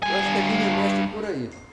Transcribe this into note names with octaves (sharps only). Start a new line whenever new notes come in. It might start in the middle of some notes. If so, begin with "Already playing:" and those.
G2 G#5